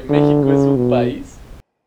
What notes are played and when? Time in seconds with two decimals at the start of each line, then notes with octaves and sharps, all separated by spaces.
0.09 D3
0.43 C#3
0.76 B2